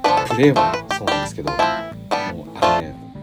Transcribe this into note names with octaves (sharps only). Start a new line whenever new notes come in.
F3 B3 D4 B4
A4
A4
B4
F3 A3 C4
B4
G4
G3 D4 G4
F4
F3 C4 E4
G3 B3 D4
F3 A3 D4 F4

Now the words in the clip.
プレーもそうなんですけどもうあれね